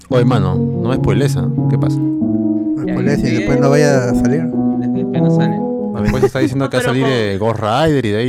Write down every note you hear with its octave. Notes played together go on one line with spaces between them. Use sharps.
C#3
C#3
A#3
F3
C#3
C#3
A#3
C#3
D#4
D#4
A2
D#4
D#4
F#3
A2
D#4
B3
B3
G3
B2
B2
B2
B2
G3
E3
G#3
B3
G#3
G#3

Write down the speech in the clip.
Oye, mano, no me spoilees, ¿ah? ¿Qué pasa? No ya, y después no vaya a salir. Después, después no salen. Después está diciendo No, que va a salir con- eh, Ghost Rider y de ahí